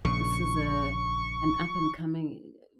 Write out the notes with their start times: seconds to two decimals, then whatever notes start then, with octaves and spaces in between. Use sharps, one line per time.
0.05 A#1 C#3 C#6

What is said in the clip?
this is a an up and coming